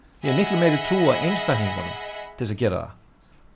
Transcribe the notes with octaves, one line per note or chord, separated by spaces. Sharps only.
G#4 D#5 E5 F#5 B5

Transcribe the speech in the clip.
Ég hef miklu meiri trú á einstaklingunum til þess að gera það.